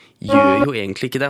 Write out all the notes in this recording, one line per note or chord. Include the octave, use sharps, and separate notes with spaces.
C#4